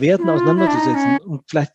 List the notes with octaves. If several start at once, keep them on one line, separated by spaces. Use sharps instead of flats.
F4
E4
F4
E4
D4
D#4
C#4